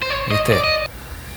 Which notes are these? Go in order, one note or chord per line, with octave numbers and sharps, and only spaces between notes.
C5
C#5
D#5
D5
D#5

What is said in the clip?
viste